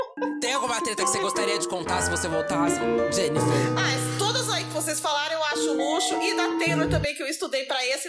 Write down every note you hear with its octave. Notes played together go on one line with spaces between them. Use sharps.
D4
C6
F#4 B4 C5 G5 C6 C#6
F4 A#4 D#5
F2
F#6
D5
D3
F4
A#3
D5
A#3
B2 D#3
D#4 A#4
F5 F#5 B6
E4 A4 A#5
D#3 D4 B4
C2 G2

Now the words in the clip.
Tem alguma treta que você gostaria de contar se você voltasse? Jennifer. Ah, todas aí que vocês falaram eu acho luxo. E da Taylor também, que eu estudei pra esse.